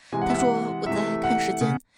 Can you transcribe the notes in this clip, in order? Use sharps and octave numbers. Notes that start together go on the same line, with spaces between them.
C3 E3 G#3 G#5
F#5
E5
F#5
C3 E3 A3 E5
F#5
C#3